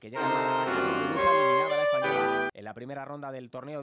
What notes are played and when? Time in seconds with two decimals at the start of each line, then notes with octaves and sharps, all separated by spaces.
0.15 C3 D#4 A4 A#4 C5 A#5
0.65 F#2 G3 A#3 C4 F4 F#4
1.16 G3 C#5 C6
1.69 D5
2.02 A2 E3 B3 G4 B4 G5